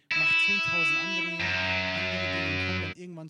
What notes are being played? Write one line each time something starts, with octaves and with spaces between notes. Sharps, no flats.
E4
F#2